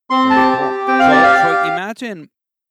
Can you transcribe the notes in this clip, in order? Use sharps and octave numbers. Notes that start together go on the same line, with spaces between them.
C4 C6
A5
G4
G4
C4 G5
F5
G4 D5
F5
G4